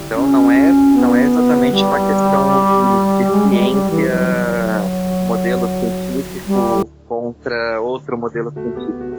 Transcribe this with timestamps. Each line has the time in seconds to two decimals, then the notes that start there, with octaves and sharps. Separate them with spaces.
0.15 C#4
0.94 B3
1.72 G3
3.31 G#3
3.50 G3
3.70 G3
3.90 E3
4.10 F#3
6.47 G3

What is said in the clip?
Então não é, não é exatamente uma questão de, de ciência, modelo científico contra outro modelo científico.